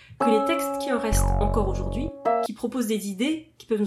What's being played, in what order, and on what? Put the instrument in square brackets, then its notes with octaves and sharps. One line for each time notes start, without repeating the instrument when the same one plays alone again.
[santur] C#4 E6
[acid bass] F#1
[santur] A#3 E5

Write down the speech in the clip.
que les textes qui en restent encore aujourd'hui, qui proposent des idées qui peuvent nous